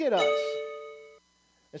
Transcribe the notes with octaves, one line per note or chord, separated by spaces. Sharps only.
A4 D5 D#6 C#7